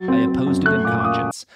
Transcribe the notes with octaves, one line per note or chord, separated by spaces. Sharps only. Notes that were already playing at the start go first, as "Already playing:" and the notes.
Already playing: F#3 A6
C4
C4
F#2
A3 F#6
A#2 D6
D6
A#2 D#6